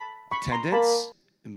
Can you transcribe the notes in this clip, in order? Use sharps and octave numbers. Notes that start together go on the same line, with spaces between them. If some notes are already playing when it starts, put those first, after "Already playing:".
Already playing: A5 B5
B5 C#6
A#5 C6
A#3 A5 B5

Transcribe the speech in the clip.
Attendance,